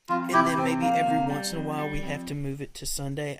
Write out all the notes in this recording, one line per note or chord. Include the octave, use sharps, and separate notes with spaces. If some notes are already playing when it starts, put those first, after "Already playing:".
F2 F4
C3 E4 G4
C3 C4
F2 A#3
C3
G3
F2
G3
F2